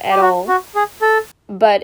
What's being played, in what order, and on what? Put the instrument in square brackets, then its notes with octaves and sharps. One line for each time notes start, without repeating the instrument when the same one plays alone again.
[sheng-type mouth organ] G4
F#4
F#4
G#4
A4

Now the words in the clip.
at all. But